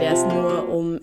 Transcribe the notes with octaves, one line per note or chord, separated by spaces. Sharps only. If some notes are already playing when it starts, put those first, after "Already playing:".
Already playing: C3 C4 C5
F3
A#3
F#3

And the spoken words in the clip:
der es nur um